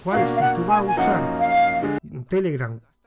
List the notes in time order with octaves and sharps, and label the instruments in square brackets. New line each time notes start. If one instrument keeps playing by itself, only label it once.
[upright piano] B2 A#3 D4 F#4 [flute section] F5
[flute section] F5
F#5
G#5
G#5
[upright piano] F#2 F3 A#3 D#4 F#4 [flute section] F#5
[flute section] F5
[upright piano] D3 G#3